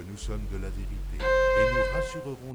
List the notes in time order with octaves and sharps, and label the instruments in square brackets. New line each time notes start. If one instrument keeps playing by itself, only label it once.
[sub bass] F#1
[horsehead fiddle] C5